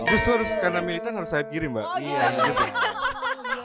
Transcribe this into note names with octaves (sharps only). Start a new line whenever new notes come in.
A3 A#4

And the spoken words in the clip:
Justru harus karena militan harus saya kirim, Mbak. Oh, Iya. gitu.